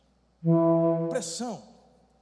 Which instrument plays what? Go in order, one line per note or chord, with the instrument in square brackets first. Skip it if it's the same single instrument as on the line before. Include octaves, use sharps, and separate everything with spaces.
[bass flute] E3